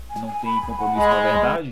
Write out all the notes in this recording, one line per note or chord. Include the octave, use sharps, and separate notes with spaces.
G#5
G#5
B5
G#5
F#5
G#3 B5
G#5
D#5